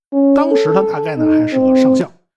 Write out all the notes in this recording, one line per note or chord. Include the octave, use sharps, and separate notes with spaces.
C#4
A4
D#4
C4